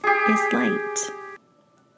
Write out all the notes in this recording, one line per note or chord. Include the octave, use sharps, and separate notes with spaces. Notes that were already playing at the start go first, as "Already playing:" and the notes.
G4 G#4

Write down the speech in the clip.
is light.